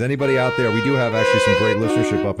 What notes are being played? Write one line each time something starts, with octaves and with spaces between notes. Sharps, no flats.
A#4
B4 C5
D#4 F#4